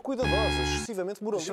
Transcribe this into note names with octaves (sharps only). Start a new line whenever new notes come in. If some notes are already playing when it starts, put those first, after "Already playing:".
D2 G#5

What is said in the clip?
cuidadosa, excessivamente moralista.